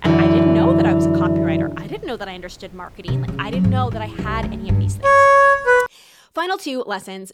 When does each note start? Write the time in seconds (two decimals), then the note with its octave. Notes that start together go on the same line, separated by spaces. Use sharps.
0.04 F#2 D3 E3
3.08 C3
3.28 C#3
3.53 F#3
3.64 G#2
3.91 E2
4.19 C2
4.43 A3
4.69 G2
5.04 C#5
5.66 B4